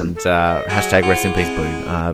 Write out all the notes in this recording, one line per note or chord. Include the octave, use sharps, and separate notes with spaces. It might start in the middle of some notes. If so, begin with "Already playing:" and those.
A4
D#5
F#3 G#3 F#5
E4 F4 G#4 C5 F#5 D6
G#3 C4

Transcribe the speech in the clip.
and uh, hashtag rest in peace Boone. Uh,